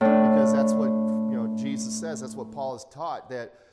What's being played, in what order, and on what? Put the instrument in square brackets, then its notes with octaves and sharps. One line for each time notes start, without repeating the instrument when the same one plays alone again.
[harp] A2 D4